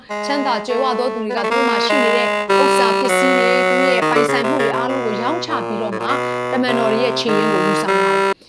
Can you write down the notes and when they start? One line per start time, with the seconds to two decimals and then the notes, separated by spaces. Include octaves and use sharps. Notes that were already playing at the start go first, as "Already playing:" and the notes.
0.10 G#3
0.70 A3
1.29 B3
1.36 A#3
1.44 A3
1.51 A#3
1.89 G#3
2.49 G3
3.04 G3
3.09 F#3
4.02 D#3
4.15 D3
4.28 C#3
4.44 C3
4.59 C#3
4.73 C3
4.89 B2
5.48 A#2
5.92 A2
6.00 A#2
6.08 B2
6.68 C3
7.27 D#3
7.88 G3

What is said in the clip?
ချမ်းသာကြွယ်ဝသောသူတွေကသူတို့မှာရှိနေတဲ့ဥစ္စာပစ္စည်းတွေသူတို့ရဲ့ပိုင်ဆိုင်မှုတွေအားလုံးကိုရောင်းချပြီးတော့မှတမန်တော်ရဲ့ခြေရင်းကိုယူဆောင်လာတယ်